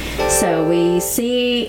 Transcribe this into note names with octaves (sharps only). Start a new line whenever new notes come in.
G4 A4 C5 D5 G5 A5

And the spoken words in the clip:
So we see